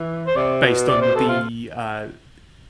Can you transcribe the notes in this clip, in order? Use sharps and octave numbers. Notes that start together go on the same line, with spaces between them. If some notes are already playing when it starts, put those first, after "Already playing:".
Already playing: E3
C5
C3 D5
B2
C3 D5
B2 C5
A4
C3 F4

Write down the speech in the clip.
based on the uh,